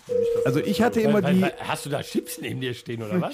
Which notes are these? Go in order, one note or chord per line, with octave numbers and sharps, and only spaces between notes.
A#4 B4